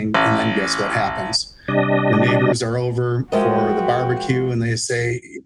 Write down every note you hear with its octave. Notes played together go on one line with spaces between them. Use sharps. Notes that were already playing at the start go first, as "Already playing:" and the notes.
A1
C3 G3 D4 D#5
F3 G#3 F#4 A#4 C5 D#5 E5 G5